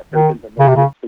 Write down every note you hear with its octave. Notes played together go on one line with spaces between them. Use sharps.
D#3
C#3
C3
C#3